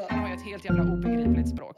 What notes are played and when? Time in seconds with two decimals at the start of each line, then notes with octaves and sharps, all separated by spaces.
0.09 E2 G5 A5 C6 C#6 A#6
0.69 G#1 F3 F6
1.05 A#3
1.26 D#2 B2